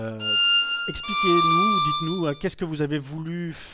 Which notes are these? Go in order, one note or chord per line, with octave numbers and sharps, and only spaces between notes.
F6
D6